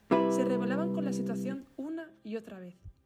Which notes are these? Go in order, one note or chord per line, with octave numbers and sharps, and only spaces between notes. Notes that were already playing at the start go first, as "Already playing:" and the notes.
C3 G3 E4 B4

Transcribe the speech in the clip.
Se rebelaban con la situación una y otra vez,